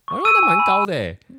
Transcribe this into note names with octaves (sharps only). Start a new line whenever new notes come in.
C#6
E6 D#7
G#5
B5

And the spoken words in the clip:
哎呦，那蛮高的诶。